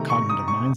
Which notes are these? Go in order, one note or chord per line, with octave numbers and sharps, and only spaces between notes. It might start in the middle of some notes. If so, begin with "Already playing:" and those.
Already playing: C3 D#3 A3 A#5
C#6
D#6
C#6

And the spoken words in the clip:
cognitive mind